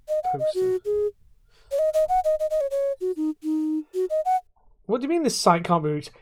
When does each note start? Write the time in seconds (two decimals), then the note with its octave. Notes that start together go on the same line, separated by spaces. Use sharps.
0.09 D#5
0.24 F#5
0.39 D#5
0.55 F#4
0.85 G#4
1.72 C#5
1.79 D#5
1.94 D#5
2.09 F#5
2.24 D#5
2.40 D#5
2.50 D#5
2.61 C#5
2.71 C#5
3.01 F#4
3.17 D#4
3.43 D#4
3.94 F#4
4.10 D#5
4.25 F#5